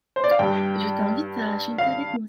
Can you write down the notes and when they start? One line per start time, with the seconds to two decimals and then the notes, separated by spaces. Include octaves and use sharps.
0.16 C5
0.24 D5
0.31 F5
0.39 G2 G3 G5
1.78 F5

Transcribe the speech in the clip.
Je t'invite à chanter avec moi